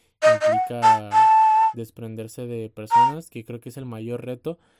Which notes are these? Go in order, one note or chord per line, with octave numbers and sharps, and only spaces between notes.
D#5
D#5
F#5
A5
A5
A#5